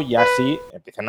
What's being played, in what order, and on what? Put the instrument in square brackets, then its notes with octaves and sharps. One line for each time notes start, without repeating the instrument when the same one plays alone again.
[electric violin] B4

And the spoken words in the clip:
ya sí empiezan